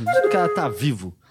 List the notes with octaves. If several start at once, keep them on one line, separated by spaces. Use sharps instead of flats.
F5
C5
G#4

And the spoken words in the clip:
Só do cara tá vivo,